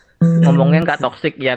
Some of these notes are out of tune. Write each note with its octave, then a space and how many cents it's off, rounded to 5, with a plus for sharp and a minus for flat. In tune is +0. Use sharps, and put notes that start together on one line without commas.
E3 +20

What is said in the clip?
ngomongnya nggak toksik ya.